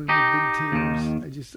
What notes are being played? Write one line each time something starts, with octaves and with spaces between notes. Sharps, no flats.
D#4 G4
D#2 D#3